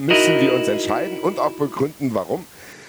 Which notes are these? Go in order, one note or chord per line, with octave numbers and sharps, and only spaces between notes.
D#4 E4 F#4 A#4 D#5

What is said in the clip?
müssen wir uns entscheiden und auch begründen, warum.